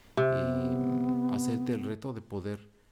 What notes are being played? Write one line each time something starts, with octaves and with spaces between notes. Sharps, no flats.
C3
B3